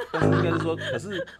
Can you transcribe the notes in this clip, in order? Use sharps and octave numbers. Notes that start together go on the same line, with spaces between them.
G#1